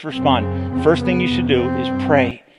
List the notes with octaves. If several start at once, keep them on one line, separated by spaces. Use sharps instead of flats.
F#2 C#3 C4
F2 C#3 C4
B3
F2 C3
C4
G2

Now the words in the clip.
respond? First thing you should do is pray